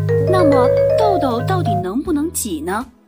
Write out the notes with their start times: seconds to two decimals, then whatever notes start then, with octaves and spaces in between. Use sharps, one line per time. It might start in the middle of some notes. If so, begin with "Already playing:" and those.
Already playing: G#2 D#3
0.09 A#4
0.27 D#5
0.39 C#5
0.52 B4
0.64 C#5
0.77 C#5
0.90 D#5
1.02 F5
1.39 G#2 D#3
1.66 F5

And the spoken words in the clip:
那么，痘痘到底能不能挤呢？